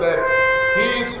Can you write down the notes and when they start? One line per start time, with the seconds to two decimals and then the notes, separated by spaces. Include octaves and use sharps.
0.13 C5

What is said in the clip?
that he is